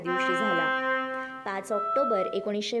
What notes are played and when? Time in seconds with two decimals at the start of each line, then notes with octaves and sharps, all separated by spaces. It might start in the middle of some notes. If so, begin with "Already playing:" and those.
0.07 C4
1.70 E5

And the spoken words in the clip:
दिवशी झाला. पाच ऑक्टोबर एकोणीसशे